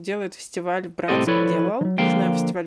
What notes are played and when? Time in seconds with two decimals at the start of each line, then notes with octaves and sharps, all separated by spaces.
1.08 C2 A2 C4 G4 A4 D#5
1.27 F3 E4 A4 B4 C#5 D5
1.81 F3 F#3
1.98 D3 F3 A#3 F5 G5